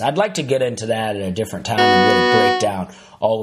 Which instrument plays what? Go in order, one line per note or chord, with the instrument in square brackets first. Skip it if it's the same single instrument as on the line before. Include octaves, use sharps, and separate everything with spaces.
[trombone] B3 [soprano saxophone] F#4